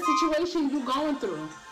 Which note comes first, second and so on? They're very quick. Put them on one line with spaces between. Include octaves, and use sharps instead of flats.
D#6 C6 D6